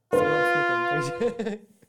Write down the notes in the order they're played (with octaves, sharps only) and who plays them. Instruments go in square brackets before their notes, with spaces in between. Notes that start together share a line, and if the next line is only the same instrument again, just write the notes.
[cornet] F4 [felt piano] B4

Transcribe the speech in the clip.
s Willem Smithem, takže